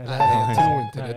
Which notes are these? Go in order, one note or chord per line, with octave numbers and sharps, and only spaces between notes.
A5
G#5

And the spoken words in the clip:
Eller Nej, är det jag tror inte Nej, det.